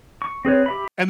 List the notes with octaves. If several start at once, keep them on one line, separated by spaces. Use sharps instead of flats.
C#6
C4 G#4 B4 C#5
G4 E5 B5